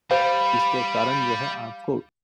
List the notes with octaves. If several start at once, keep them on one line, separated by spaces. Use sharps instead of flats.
G3 G4 C5 F5 B5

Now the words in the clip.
इसके कारण जो है आपको